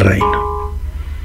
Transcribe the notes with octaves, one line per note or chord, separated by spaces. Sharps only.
G#4 G#5 B5 C6 D6